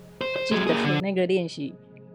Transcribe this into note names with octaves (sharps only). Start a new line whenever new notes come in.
C5
C5
F#3 G#3
A#3 G#4
D3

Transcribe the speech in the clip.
记得那个练习，